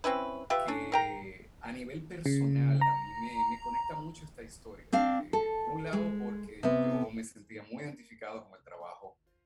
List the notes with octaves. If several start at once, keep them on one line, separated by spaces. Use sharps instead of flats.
C4 C#4 E4 B4
F4 G4 B4 E5
C#4 D4
A#4 G5 A#5
C#3
A#5
C4 D4 F5
A4
G#3
C3 B3